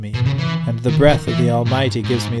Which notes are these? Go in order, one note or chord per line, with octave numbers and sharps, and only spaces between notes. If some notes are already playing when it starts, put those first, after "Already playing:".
B2
C#3
E3
D#3
D#3
E3
G#2
G#2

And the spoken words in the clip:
me, and the breath of the Almighty gives me